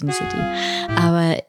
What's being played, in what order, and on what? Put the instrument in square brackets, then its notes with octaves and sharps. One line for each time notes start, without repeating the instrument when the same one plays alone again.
[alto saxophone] F#4 [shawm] G#4
[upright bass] F#2
[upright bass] G3 C4 [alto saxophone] F4
[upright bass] A2 [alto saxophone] E4 [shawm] G4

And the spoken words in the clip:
in the City. Aber